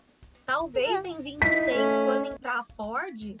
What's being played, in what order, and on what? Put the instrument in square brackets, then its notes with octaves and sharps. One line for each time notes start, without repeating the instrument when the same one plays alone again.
[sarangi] D#4 [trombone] E4 [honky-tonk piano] B6
[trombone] A3 [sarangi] C#4